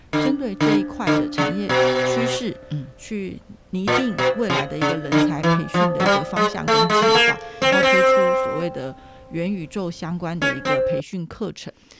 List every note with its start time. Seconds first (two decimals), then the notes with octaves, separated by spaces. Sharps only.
0.13 D3
0.61 D3
1.07 D3
1.38 C#3
1.69 B2
3.87 A#2
4.18 B2
4.50 C3
4.81 C#3
5.12 D3
5.43 E3
5.74 F3
6.00 F#3
6.06 G3
6.36 G#3
6.68 A3
6.90 G#3
7.02 A3
7.15 A#3
7.62 C4
7.72 C#4
7.83 C4
10.42 C#4
10.65 C4